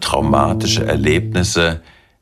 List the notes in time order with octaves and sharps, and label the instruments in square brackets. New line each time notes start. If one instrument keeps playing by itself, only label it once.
[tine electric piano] A2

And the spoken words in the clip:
traumatische Erlebnisse